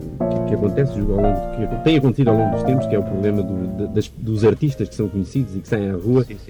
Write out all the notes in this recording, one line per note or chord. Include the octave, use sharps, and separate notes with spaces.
A#2 F3 C#5 E5
E5
D5 F5
A2 E3 E5 G5
E5 G5
A#4 D5
D5 F5
C#5 E5